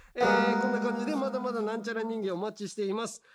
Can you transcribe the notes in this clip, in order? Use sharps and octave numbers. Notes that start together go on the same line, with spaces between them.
G3 G#3 A#3 B3 A#4 F#5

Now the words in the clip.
えーこんな感じでまだまだなんちゃら人間お待ちしています。